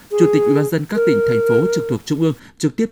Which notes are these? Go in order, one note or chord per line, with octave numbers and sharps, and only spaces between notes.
G#4
A#4